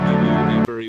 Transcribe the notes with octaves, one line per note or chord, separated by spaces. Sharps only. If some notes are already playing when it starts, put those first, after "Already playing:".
Already playing: F2 D3 F#3 A3